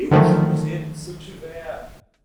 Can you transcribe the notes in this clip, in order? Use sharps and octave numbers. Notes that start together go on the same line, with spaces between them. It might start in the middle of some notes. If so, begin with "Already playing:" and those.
D3 D#3 F3 F#3 A3